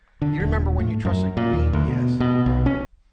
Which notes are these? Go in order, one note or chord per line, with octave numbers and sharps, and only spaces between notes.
D3
D#1
A2
F#2
A#2
D#2
D2
B2
B2
B1
C#4